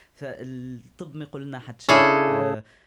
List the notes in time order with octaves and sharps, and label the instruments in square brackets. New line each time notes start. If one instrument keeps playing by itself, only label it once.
[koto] C#3 G#4 A4 [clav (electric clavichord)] C#4 D4 E4